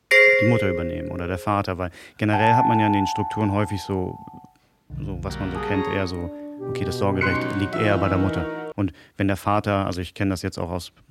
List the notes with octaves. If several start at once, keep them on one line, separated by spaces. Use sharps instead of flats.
G#4 C5 A#6 C7 D7
F#5 G#5 A5
B1 F2 D3
F#3 G3 A#3
G#4 A5
C#4 F#4 C#5 A#5
D4
B2 G4
F#3 C#4 D#4 C6 F#6 C#7
E3 D#4 F4 F#4 E5 E6
A#4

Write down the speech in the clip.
die Mutter übernehmen oder der Vater, weil generell hat man ja in den Strukturen häufig so, so was man so kennt, eher so, okay, das Sorgerecht liegt eher bei der Mutter. Und wenn der Vater, also ich kenne das jetzt auch aus